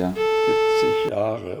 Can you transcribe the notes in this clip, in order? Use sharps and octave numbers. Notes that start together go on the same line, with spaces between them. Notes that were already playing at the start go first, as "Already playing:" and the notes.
A4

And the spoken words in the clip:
ja. 70 Jahre.